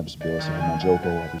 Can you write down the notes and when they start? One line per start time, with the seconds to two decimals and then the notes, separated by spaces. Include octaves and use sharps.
0.21 D5
0.39 D#3
0.60 G#5
0.81 F#5
1.04 B4